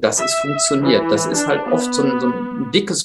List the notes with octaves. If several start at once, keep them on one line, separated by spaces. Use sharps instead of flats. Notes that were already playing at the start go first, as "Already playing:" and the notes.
E5
E3
D4
B3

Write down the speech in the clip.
dass es funktioniert. Das ist halt oft so ein, so ein dickes